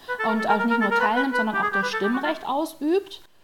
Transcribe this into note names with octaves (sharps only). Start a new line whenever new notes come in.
B4
A4
A#4
A4
A#4
A#4
A#4
A4
A#4
B4
B4
B4
G4
G#4
G4
B4
A4
G4
F#4
F4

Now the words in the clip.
und auch nicht nur teilnimmt, sondern auch das Stimmrecht ausübt.